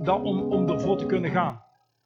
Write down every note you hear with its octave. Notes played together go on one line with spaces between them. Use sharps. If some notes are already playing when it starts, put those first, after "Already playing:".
Already playing: C#3 D#5
G#3 B3
C#3
G#3 B3
C#3 D#5
G#3 B3 D#5
C#3 C#5
G#3 B3
B2
F#3 A3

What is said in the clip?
om, om ervoor te kunnen gaan.